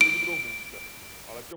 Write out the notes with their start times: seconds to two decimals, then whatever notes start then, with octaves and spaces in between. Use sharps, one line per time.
0.01 D7